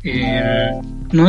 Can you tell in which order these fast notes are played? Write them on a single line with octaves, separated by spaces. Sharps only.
G5 E5 F#4 C5 D5